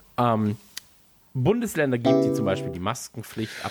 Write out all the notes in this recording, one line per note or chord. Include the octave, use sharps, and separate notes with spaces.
C#3 B3 E4 G4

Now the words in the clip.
ähm, Bundesländer gibt, die zum Beispiel die Maskenpflicht